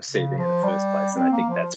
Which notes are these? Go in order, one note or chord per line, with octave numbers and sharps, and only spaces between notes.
C#3
F3
G3
C4
A#3
F3